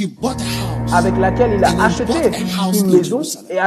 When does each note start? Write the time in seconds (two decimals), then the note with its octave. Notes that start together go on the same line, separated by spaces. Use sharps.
0.19 A#1 D#2
2.31 F#3